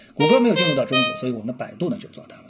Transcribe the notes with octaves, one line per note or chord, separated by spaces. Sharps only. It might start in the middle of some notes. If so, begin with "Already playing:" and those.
A#4
C5
D#5